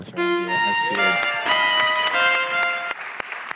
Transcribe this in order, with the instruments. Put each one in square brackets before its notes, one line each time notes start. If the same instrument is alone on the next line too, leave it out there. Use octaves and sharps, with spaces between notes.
[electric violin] F4
A#5
D5 F5
D#5 B5
C5 F5
F5